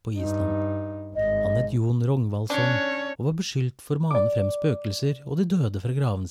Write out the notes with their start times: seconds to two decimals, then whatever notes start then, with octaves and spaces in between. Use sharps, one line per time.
0.18 G2 D#4
1.15 G#1 D#5
2.50 C#4 D4 C#5
4.11 D5 D6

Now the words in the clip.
på Island. Han het Jon Rognvaldsson og var beskyldt for å mane frem spøkelser og de døde fra gravene